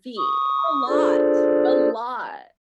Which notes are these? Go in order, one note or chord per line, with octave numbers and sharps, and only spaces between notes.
C#6 D#6
D4 F4 G#4 A4 C5 D5